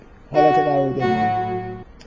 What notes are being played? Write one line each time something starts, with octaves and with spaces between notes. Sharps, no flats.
F#4
A2 F#3 F#4